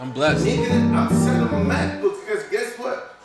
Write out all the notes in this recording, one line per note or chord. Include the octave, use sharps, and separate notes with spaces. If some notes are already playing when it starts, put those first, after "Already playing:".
Already playing: A4
D2 C#3 E3
A#4
G2 E3 G3 A#3 A4
A4
G2 E3 G3 A#3 G4
G4
F4
E4
F2 D3 G3 D4
C#4
D4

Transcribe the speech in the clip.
I'm blessed. Nigga, I'm selling MacBooks because guess what?